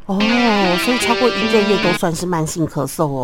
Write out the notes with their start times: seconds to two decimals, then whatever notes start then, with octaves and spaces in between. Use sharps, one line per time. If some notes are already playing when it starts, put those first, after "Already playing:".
0.20 G3 C4
0.29 G#3
0.37 G3
0.47 G#3
0.56 G3
0.61 G#3 E4
0.73 G3
0.82 G#3
0.91 G3
1.00 G#3 G4
1.09 G3
1.42 A3
1.82 D#3 G#3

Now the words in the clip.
哦，所以超过一个月都算是慢性咳嗽哦。